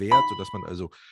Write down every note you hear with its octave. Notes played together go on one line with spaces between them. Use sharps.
B5